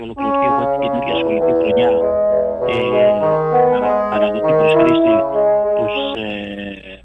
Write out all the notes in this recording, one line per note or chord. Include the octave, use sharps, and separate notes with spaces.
C#4
C#3
C#3
E2
E2
E2
G#3
E2
B2
G#3
D#3
B3
G#3
G#2
D#3
E4
C#3
G#3
G#3
C#4